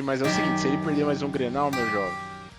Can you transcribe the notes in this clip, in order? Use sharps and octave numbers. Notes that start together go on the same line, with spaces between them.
F#2 D#3 G4
G4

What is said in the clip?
mas é o seguinte, se ele perder mais um Grenal, meu jovem,